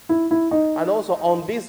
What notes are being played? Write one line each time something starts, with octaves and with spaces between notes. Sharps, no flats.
E4
E4
D#4